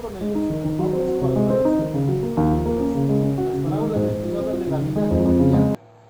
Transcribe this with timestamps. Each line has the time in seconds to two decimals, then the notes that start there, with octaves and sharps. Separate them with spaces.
0.21 G#3
0.35 D#4
0.50 D#3
0.65 D#3
0.79 F#3
0.93 C4
1.08 F#4
1.22 C3
1.36 G#3
1.50 C4
1.65 D#4
1.79 D#3
1.94 C#3
2.08 F#3
2.23 A#3
2.37 D#2
2.51 F3
2.66 A#3
2.80 C#4
2.94 C#3
3.09 G#3
3.23 C#4
3.38 F#4
3.53 C#3
3.66 D#3
3.81 G#3
3.96 G#2
4.09 G#2
4.24 F3
4.39 C4
4.53 F4
4.67 C#3
4.81 D#3
4.96 G#3
5.10 F2
5.25 F2
5.39 C#3
5.53 G#3